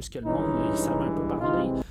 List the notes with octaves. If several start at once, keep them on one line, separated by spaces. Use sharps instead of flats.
G2 E3 G#3 C#4 D#4
C3 E3 G#3 C4 D#4 F4